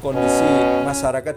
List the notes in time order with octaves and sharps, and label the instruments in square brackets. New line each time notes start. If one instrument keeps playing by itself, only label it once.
[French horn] B2 [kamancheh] C#4